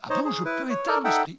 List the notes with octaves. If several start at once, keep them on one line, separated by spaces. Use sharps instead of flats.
D#4 C5 C#5 D#5
G#4
E4 B4
C#5
A4 A#4 D5
D#4 A4 E5 F#5 G5